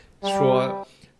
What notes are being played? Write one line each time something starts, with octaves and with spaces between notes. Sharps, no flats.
G3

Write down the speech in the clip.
说